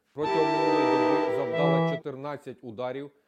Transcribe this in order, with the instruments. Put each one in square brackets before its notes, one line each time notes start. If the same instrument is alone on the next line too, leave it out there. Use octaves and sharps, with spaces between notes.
[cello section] E4 G4 A#4 [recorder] A5
[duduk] D#4 [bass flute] B4
[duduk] E3 [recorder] E5